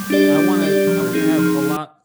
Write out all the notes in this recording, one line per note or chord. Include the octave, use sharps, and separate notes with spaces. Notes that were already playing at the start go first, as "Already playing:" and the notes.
Already playing: G3
D4 G4 D5
G3
D4 G4 D5
F3
C4 D#4 G#4
F3